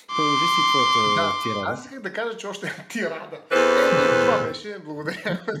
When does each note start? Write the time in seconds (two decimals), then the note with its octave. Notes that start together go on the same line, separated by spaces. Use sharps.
0.12 C6 D6
3.51 E2 E3 C4 A4 B4 C5